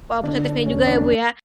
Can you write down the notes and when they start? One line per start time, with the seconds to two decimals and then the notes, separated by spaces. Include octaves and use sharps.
0.23 D3 D4
0.45 D4
0.65 E1 C#4
0.87 D4